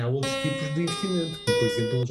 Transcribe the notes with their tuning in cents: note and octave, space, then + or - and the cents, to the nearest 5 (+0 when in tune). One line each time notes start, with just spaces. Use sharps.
C#4 -45
G#4 -45
B4 -35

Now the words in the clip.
há outros tipos de investimento, como por exemplo as